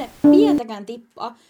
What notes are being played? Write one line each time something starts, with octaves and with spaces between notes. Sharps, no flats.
D4